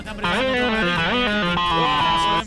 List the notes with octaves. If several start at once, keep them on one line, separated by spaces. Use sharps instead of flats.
F3
C4
B3
A3
F3
E3
B3
G#3
F3
F3
E3
D3
E3